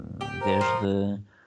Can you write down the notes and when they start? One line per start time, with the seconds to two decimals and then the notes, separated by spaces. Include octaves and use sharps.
0.21 G4
0.41 A#4 C5
0.61 F3